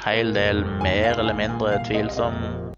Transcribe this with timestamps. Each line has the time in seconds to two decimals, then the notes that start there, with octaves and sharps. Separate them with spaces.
0.12 A#2 A#3
0.35 F1
0.58 F2 C3
0.81 D#2 G#5
1.03 D#3 F5
1.08 G#3
1.26 A#1 G#5
1.49 A#2 A#3 G#5
1.71 C2 F5
1.94 C3 G#3 D#5
2.17 F2 D#5
2.40 C3 F3 A#3